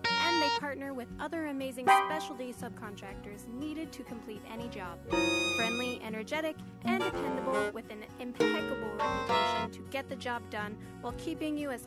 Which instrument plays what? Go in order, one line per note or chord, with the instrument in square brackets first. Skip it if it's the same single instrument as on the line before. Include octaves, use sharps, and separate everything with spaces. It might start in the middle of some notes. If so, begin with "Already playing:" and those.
[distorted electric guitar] A#4
[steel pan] G4 G5 B5 C6 D#6
[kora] F3 C#5 D#5 [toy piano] E4 [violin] D#6
[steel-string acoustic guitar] A#3
[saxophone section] E4 A#4 D5 [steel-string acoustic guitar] A5
[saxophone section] F2
[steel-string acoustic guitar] G3
[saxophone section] G#3
[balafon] A3 D#4 G#4 [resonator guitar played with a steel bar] A#4
[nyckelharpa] C4 C5 [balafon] D5 A5 C#6
[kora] A#3 [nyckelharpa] F4 E5 [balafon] B4